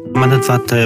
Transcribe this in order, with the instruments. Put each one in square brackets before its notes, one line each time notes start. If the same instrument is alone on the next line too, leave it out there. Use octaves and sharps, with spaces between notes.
[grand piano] G4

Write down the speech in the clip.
Мене звати